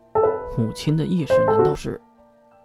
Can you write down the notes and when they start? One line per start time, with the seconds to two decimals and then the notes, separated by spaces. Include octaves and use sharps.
0.15 A4
0.23 B4
1.30 C5
1.48 A4
1.59 F#4